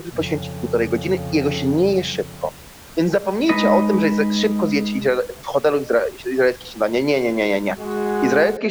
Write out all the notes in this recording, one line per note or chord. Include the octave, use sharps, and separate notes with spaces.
F2 C#3
G#3 D#4 B4 D#5
G#3 F#4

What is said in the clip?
poświęcić półtorej godziny i jego się nie je szybko. Więc zapomnijcie o tym, że szybko zjecie w hotelu izra izraelskie śniadanie. Nie, nie, nie, nie, nie. Izraelskie